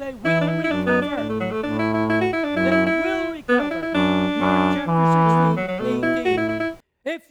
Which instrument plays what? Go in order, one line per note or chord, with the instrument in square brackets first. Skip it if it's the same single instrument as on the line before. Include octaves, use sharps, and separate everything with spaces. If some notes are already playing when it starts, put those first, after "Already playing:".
[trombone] E3 [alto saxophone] E4
[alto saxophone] D4
E4
E4
[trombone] F#2 [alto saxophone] D4
[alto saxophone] B3
D4
[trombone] A2 [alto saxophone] D4
[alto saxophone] A3
F#3
A3
[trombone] A2 [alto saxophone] D4
[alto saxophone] E4
E4
E4
F#4
E4
D4
[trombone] F#2 [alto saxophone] E4
[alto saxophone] E4
E4
B3
D4
E4
E4
[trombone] F#2 [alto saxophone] D4
[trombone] F#2
E3
[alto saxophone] A3
B3
A3
F#3
F#3
[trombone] B2 [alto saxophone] A3
[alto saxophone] E4
[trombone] A2 [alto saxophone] F#4
[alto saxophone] E4
E4
E4